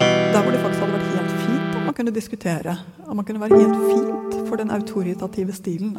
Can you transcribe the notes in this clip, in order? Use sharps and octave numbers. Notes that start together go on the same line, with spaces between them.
B2 E3 G3
A3 G4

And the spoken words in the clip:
Der hvor det faktisk hadde vært helt fint at man kunne diskutere. At man kunne være helt fint for den autoritative stilen.